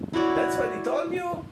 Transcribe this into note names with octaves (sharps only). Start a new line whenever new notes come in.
E4 F#4 C#5 D5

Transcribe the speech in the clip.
That's what he told you?